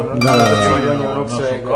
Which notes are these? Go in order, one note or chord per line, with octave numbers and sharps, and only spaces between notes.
D6
F5
E6
F5
D#5